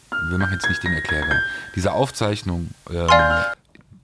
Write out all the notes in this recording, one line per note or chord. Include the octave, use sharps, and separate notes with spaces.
F6
G6
G#6
A#6
G#6
G#6
G6
D5 F5 G#5 C6 F6
G6
F6